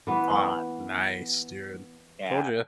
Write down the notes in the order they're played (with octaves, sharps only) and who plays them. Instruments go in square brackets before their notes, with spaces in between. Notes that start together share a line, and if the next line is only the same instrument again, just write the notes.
[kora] E3 B3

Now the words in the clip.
Wow. on. Nice, dude. Yeah, Told ya.